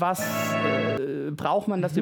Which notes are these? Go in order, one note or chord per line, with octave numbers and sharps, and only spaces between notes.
A2 E3 D4 C#5 D#5 E5 A6